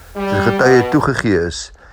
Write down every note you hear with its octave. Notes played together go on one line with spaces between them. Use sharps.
G3
B2